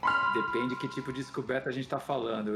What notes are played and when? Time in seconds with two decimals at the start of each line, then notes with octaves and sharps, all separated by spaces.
0.03 B5 C6 F6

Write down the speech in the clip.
Depende que tipo de descoberta a gente está falando.